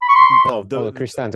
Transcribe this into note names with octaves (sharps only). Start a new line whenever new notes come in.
B5
C#6
C6